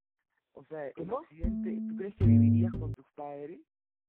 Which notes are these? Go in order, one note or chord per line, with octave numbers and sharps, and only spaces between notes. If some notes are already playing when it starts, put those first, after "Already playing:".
A3
G#2 A#3
A1